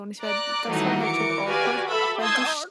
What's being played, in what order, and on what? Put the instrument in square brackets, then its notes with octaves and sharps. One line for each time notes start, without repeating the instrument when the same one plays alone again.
[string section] D5 A#5 D6 F#6
D#3 E3 F#3 G3 A3 D#4
E3 A#4 D6 C#7
F#4 G4 B4 D5 F5 G#5
A4 E5 B5 E6
A5 C6 D#6 E6 G6 G#6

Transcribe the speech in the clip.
Und ich weiß, das war halt schon awkward, schon weil du awkward.